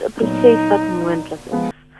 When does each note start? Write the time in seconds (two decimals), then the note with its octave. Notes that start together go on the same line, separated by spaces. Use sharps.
0.21 A#2 F#3 B3 D#4
1.52 F3 G#3 B3